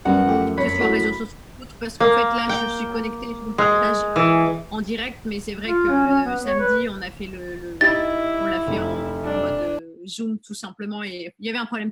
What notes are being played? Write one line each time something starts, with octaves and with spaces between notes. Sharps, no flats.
F#2 G3 B3 F#4 F#5
F3 A3 G4
F2 C#5 B5
A3 E4 F#4
A#3
G5
G#3
E3
F4
C#4
C#4
B3
C#5
B4
D#4 E4 G4 A6
F1
D4